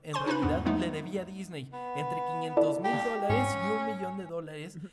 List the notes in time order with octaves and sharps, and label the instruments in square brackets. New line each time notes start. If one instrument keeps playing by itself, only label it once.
[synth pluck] C5 G#5 C6 C#6
D4 D#4 F4 B4 B5
E2 G#2 B3
F#3 G#3 A3 B3 D#4
[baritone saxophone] B3
[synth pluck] E4 A4 D5
[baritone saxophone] G4
[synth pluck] G#2 [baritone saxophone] C#4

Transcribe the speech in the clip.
en realidad le debía a Disney entre 500 mil dólares y un millón de dólares